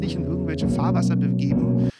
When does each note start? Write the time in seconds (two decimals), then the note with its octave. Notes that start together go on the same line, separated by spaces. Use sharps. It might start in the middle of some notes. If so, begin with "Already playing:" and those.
Already playing: E2 C#3 E3
0.61 B2 F#3 A#3 C#4
1.50 B2 F#3 A#3 C#4